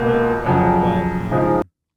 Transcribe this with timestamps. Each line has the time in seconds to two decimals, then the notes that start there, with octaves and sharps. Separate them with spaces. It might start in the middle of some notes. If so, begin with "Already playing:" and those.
Already playing: C#2 B2 A#3
0.46 F2 C#3 F#3
1.31 C#3 F3 G#3 D#4